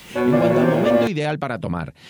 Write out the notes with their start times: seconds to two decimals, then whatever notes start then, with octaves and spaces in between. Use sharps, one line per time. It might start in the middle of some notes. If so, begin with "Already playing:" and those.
0.15 B2 C#5
0.32 A#2 D5
0.50 B2 C#5
0.62 C3
0.74 A#2
0.82 B2
0.85 A#2 D5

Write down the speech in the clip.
En cuanto al momento ideal para tomar,